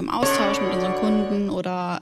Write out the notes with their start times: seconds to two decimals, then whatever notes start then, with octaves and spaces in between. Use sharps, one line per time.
0.23 B2 D3 C#4 D4 C#5
0.65 F#4